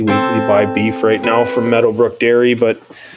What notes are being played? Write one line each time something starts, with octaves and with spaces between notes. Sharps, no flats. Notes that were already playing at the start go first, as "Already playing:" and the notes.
C4 A4 C5
B4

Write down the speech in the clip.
We we buy beef right now from Meadowbrook Dairy, but